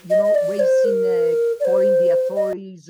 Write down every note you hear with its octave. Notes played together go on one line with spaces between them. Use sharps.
D#5
D#5
D5
C5
A#4
D5
C5
D#5